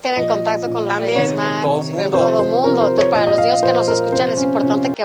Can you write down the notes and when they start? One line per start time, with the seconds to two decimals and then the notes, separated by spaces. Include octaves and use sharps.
0.16 A#2 F3 D#5
0.66 A#2 F3
1.16 C3 D#3 C#5
1.65 C3 D#3
2.14 C3 F3 C5
2.39 C5
2.64 C3 F3 A#4
2.81 C5
2.98 C#5
3.14 A#2 F3 D#5
3.27 D#5
3.38 F5
3.63 A#2 F3 C5
3.88 A#4
4.12 C3 F3 C5
4.37 C#4
4.63 C3 F3 C#4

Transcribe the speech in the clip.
tienen contacto con los También. Reyes Magos, Con todo con mundo. todo mundo. Entonces, para los niños que nos escuchan es importante que